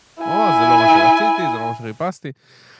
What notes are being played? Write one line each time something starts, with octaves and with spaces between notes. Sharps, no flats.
E4 G#5